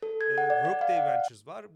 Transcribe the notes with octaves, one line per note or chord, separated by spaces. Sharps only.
A4
G#6
F#5
D5
D5
F5
F#5